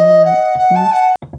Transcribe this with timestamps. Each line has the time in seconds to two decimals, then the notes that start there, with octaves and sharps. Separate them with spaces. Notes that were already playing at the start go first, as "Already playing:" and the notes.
Already playing: D#5
0.25 F#5
0.58 F#5
0.75 A5
0.92 F#5